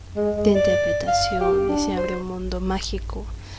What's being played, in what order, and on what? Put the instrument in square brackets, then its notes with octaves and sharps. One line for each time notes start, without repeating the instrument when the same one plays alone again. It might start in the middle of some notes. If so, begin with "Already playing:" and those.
[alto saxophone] G#3
G#3
D5
F5
G4
D4
C5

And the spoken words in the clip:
de interpretación y se abre un mundo mágico